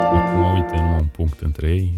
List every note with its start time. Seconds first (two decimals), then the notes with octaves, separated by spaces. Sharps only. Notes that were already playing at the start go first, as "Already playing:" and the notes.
Already playing: F2 F3 D5 F5 A5
0.11 F3
0.36 F3